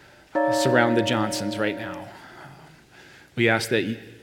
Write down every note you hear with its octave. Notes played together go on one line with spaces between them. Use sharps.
D#4 C#5 D5 F5 A#5 A6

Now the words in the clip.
surround the Johnsons right now. We ask that